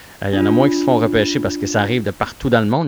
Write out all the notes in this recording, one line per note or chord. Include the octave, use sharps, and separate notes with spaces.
D4 F4